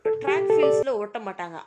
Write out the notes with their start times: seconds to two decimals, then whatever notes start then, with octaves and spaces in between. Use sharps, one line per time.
0.06 A4
0.28 G4
0.50 A4
0.63 D5